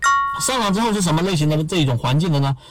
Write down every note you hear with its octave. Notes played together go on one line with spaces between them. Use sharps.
C#6 F6 A#6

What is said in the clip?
上涨之后是什么类型的这一种环境的呢？